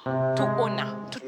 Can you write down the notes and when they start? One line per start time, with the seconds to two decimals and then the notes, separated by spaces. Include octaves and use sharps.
0.06 C3
0.39 G#3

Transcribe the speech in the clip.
to honor, to Yeah.